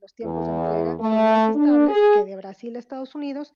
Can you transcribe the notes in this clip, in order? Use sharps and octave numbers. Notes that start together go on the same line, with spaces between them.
E2
A3
D4
G#4